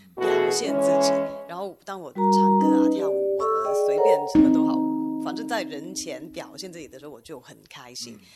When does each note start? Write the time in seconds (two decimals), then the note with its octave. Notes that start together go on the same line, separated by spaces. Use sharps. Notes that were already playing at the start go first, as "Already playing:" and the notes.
0.18 B2 E3 A3 F#4 G#4
0.64 E3 G#3 C#4
2.15 G3 F#4 A#4 A#5
2.59 C#4 D#4 B4 D#5
2.96 G4 D5
3.39 A4 C#6 E6
3.65 G#4 D5 D#5 G5
3.97 A4 A#4 C5 C#5 F#5 A#5
4.35 C4 D#4